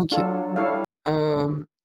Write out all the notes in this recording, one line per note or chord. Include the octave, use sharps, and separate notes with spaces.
F#3 D4 F4 A4
F#3
G3 E4 A4 C#5 F5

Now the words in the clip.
Ok. Euh,